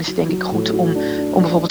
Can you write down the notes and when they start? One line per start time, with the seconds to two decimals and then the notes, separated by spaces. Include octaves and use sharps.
0.08 F#3
0.29 F#3
0.52 A2
0.73 F#4
0.95 D4
1.18 D4
1.40 D4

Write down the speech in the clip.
is het denk ik goed om, om bijvoorbeeld